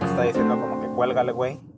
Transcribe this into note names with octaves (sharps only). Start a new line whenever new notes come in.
F#2 C#3 F3
A3 C4 D4 F#4 C5